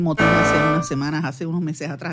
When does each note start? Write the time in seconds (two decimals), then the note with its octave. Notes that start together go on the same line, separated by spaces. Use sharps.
0.19 A1 A3 B3 D4 G6
0.60 D6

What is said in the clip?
motín hace unas semanas, hace unos meses atrás.